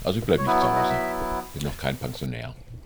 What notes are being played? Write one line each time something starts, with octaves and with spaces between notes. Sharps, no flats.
C#5
F#3 B3 E4 B4
C#5
D#5
E5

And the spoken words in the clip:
Also ich bleibe nicht zu Hause. Bin noch kein Pensionär.